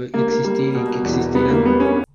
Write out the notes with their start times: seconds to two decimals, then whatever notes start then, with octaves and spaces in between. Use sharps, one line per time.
0.14 G3 A#3
0.44 G3
0.75 B2
1.05 E2
1.35 G3 B3
1.50 A#3
1.65 G3 B3
1.80 C#4